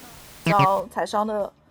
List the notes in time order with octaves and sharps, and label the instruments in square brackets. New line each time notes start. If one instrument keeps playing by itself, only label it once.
[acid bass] E3
C#3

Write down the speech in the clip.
教财商的